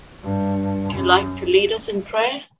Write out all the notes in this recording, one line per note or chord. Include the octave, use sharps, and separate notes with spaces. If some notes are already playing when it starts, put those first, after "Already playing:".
G2
F#2